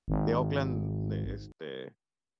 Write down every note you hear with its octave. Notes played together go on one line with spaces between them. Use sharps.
G#1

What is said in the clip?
de Oakland, de, este,